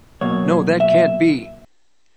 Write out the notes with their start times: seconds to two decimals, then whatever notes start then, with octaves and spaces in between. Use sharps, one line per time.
0.21 B2 F#3 A#3 C#5
0.80 E5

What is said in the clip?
No, that can't be.